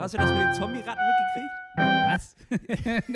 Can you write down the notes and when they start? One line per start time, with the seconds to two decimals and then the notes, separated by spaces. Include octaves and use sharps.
0.18 F2 C3 F3 G5
0.98 F#5
1.78 E3 G3 C4 G5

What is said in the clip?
Hast du das mit den Zombie-Ratten mitgekriegt? Na, was?